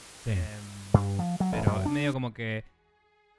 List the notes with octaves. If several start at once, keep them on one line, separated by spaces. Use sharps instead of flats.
G2
F3
F#3
A1
F#2
D4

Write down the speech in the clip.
Sí. Em, pero medio como que...